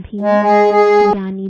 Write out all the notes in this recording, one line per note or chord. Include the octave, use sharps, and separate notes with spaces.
G#3
G#4
G#4